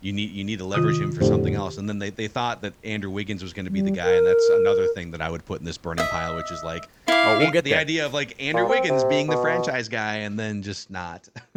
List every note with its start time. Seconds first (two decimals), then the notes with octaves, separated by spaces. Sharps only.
0.74 C3 D#3 F4 D#6
1.20 F2 A2 D3 G4 C5
3.67 G3
4.03 A#4
5.98 D#5 E5
7.08 E4 F5 D6
8.53 A#2
8.69 C4
8.89 C3
9.28 B2